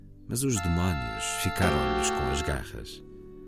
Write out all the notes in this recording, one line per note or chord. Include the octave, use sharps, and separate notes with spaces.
F5 A5 E6
A3 F#4 G4 C5 G5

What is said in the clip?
mas os demónios ficaram-lhes com as garras.